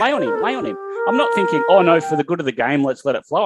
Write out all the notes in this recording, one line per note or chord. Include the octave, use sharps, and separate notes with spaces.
D5
C5
A#4
A4
G4
A#4
G5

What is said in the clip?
lay on him, lay on him. I'm not thinking, oh no, for the good of the game, let's let it flow.